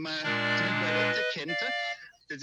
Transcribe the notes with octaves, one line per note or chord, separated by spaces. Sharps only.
A#2 G#3 D4 A#4 D5
B4 D#5
D5 F5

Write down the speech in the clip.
man drüber retten könnte. Das